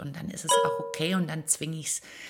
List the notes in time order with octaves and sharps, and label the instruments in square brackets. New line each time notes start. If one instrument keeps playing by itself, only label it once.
[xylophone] A#4 C#5 B5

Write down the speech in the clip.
Und dann ist es auch okay und dann zwinge ich es